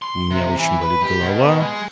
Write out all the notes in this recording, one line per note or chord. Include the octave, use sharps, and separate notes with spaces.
C6
C3
E3
B4
G4
B2
B2
G#3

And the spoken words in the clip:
У меня очень болит голова,